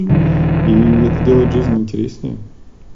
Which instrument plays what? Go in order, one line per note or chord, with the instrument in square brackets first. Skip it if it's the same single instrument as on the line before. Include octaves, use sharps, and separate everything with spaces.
[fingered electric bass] D#1 D3 E3